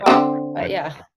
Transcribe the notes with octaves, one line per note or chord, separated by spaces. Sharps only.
D3 C4